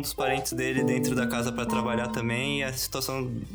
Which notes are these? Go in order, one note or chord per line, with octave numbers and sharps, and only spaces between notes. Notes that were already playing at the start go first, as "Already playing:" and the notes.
G#4 C5 E5 F#5 G5
E4
A#2 D3 B3 D4 A4
A#3 F#6
A3 A#5 C6